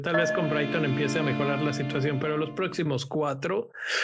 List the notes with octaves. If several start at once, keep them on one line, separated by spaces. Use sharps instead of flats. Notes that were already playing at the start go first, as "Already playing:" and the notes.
A3 D4 F4 D#5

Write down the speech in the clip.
Tal vez con Brighton empiece a mejorar la situación, pero los próximos cuatro,